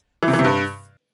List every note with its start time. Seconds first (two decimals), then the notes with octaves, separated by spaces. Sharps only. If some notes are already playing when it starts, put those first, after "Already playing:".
0.23 E3
0.28 C3
0.34 E3
0.39 C3
0.44 G2